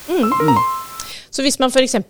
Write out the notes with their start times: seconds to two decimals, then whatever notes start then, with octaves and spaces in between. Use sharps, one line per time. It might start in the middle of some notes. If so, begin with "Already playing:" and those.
0.23 E6
0.32 C6
0.40 A#4
0.48 A#5
0.56 C6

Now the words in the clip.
Mm. Mm. Så hvis man f.eks.